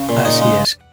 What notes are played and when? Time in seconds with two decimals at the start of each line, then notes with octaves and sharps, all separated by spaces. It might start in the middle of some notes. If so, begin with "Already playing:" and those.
Already playing: C#3
0.09 A#2
0.25 D#4
0.41 G#3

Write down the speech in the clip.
Así es.